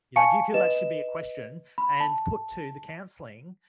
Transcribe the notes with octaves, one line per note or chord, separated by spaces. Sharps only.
F5 G#5 A5 C#6 C#7
B4 D#5 E7
B5
A5